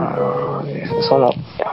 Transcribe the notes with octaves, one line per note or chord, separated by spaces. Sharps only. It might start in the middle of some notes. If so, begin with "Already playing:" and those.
B4
A#4